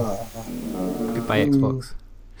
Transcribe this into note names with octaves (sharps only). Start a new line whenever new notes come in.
E1
D#2
F#2
D3
A#2
A#2
A2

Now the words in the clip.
Uh, Goodbye, Xbox.